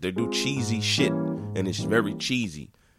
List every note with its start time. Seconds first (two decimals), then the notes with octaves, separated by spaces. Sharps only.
0.16 G#3 C4 F4
0.56 G#2
0.98 E3 G3 A#3 C#4
1.38 G#2
1.78 E3 G3 A#3 C#4